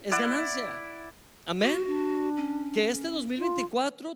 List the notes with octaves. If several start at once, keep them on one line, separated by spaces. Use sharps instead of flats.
E4 D5 F#5
F#4
D4
C#4
F4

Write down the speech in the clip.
es ganancia. Amén. Que este 2024